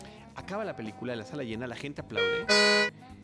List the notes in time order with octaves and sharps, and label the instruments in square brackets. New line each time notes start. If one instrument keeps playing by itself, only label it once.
[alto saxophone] A#4
[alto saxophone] G#3 [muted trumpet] B4